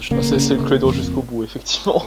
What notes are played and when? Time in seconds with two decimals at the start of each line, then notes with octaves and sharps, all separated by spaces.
0.11 C#3 A#3
0.36 C#3
0.60 C#3
0.84 F2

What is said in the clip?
je Ah, c'est le. Cluedo jusqu'au bout, effectivement.